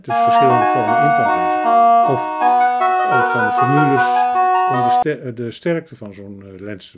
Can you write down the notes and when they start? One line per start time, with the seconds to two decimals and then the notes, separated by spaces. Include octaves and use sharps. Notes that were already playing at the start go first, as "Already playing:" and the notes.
0.09 A#3 G#5
0.35 A#5
0.48 D#4 F#4
0.61 G#5
0.87 A#3 F#5
1.25 D#4 F#4
1.64 A#3
2.03 D#4 F#4
2.41 B3 G#5
2.60 F#5
2.80 F#4 E5
2.99 D#5
3.11 A#4
3.18 B3 B4
3.29 A#4
3.39 B4
3.57 F#4 G#4
3.77 A#4
3.96 B3 B4
4.16 G#5
4.35 F#4
4.54 A#5
4.73 B3 D#5